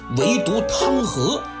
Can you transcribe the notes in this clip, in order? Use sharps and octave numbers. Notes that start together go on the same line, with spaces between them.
G#4 B4 D5
D5
C#5
F#4 A4